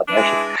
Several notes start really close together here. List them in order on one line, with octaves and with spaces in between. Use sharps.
D4 B4 E4 G#3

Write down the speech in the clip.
Они вообще